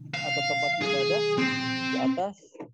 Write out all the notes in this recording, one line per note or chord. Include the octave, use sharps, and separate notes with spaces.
F5
G#4
C4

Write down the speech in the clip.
atau tempat ibadah di atas